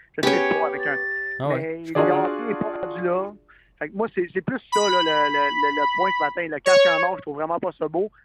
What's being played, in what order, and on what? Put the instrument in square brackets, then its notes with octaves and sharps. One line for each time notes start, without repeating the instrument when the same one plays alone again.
[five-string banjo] B3 C#4 G#4 [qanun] G4 C#5 [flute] G#5
[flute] A6
[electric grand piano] D4 F4 F#4 G#4 D5
[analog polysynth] B5
C#5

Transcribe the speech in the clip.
je sais pas, avec un, ah mais le hockey n'est pas rendu là. Fait que moi, c'est plus ça, là, le, le, le, point ce matin. Le casque en or, je trouve vraiment pas ça beau.